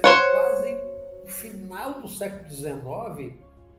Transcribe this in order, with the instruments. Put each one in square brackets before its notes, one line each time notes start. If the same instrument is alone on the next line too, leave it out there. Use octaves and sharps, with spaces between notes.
[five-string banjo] C5 C#5 F#5